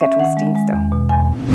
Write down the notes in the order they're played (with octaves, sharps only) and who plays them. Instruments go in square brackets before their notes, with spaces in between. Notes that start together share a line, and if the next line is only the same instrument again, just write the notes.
[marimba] C#4 E5
E5
D#3 F#5
G#3
G#3
E2
B2
E2 G#5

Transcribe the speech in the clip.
Rettungsdienste.